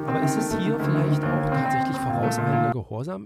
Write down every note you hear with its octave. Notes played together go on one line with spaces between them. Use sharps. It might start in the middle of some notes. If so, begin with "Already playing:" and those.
Already playing: D#3 G4
C4
D#3
A3
A3
D#3
D2
D#3
D#3
D#2
A#3
C4
C4
C4
C4
A#2
A3
A#2
A#2